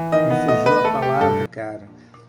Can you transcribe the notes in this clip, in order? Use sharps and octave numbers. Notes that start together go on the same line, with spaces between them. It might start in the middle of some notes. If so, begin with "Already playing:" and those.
Already playing: E3
D#3 D#5
B3
A3 D#5
A3 B4
A3 A4
A3 G4
G2 A4